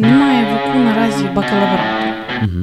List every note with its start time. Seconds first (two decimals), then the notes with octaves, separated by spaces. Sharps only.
0.04 C#3
1.42 B2
1.77 A2
2.29 B2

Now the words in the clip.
немає в УКУ наразі бакалаврату. Угу.